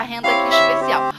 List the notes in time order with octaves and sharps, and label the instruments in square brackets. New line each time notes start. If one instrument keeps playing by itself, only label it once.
[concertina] C4 E4 G4 C#5 [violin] F5
[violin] E5
[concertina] C4 G4 C5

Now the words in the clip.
renda aqui especial.